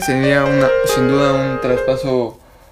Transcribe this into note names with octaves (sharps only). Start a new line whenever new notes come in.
G5
D5
C5
C5
A#4
G#4
C5
C5